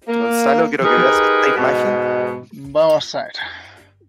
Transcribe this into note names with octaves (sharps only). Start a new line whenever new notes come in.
A#3
D#4 G4 G#4 A#4 B4
G#2 B2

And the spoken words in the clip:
Gonzalo, quiero que veas esta imagen. Vamos a ver.